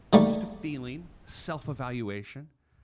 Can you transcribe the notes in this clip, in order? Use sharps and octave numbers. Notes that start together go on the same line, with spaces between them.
D#3 G3 A3 A#3